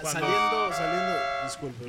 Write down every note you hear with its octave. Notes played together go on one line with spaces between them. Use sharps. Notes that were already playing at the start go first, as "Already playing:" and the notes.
D#4 F#5 D6
G4 C#5 E5 F5